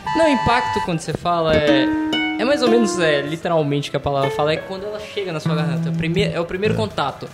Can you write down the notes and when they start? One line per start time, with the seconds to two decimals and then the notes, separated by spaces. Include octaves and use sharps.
0.06 A5 B5
1.53 A4
1.67 D#4
2.13 F#5
2.66 F4
4.24 A4
4.57 C#5
5.46 E3